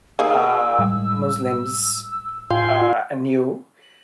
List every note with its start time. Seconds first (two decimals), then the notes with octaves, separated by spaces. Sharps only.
0.19 D#3 A#3 G#4 E6
0.79 A2 G3 G#3
2.50 A2 F4 F5 G5 G#5 C6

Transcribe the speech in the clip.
uh, Muslims uh, anew